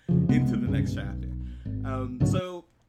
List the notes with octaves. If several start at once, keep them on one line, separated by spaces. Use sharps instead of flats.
F2 C#3 F3
C2 C3 G#3 B3
C#2 G2 C#3 C#4
B1
G#1
C2 G#2 D3 F#3